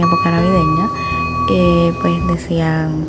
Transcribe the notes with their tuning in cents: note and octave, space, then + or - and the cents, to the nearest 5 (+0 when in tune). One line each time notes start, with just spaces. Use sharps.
C#6 +45
C#6 +40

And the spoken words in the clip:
época navideña, eh, pues decían,